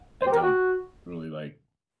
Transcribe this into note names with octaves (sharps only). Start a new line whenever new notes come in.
C5
G4
A#4
G4
F#4